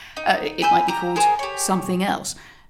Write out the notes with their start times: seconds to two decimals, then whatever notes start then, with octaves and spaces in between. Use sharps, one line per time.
0.17 D#4
0.62 G#5 B5 E6 G6
0.88 G4 A#5
1.16 G#4 A#4 C5
1.39 G4 C#5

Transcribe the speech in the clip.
Uh, it might be called something else.